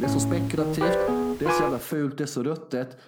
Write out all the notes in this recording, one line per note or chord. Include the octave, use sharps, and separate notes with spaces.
A2 C#4
D#3
G4 B4 C5 D5
B3 G#4
F4 B4 G#5 D6